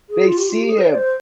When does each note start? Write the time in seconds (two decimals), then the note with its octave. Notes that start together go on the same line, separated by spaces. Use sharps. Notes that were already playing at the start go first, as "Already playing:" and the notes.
0.10 G#4
0.26 F4
0.38 G4
0.49 F4
0.61 G4
0.69 G#4
0.78 C5
0.87 D5
0.95 C5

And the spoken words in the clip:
they see him